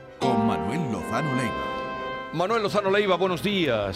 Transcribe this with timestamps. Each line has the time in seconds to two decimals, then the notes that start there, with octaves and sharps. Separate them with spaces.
0.22 G3 A#3
1.00 C#2 C3 C5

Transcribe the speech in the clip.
con Manuel Lozano Leiva. Manuel Lozano Leiva, buenos días.